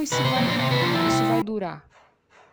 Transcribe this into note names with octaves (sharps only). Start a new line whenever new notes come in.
C3 B4
C5
F3 A#3 C#5
C5
C3 C5
B4
F3 A#3 F4
E4
C3